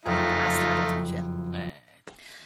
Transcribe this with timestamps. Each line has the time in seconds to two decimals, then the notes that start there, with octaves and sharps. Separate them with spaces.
0.06 F#1 F2 A3 D#4 F4 G#4